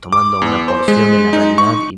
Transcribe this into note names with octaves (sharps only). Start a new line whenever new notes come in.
D6
E2
C5
G#3
D#4
C#6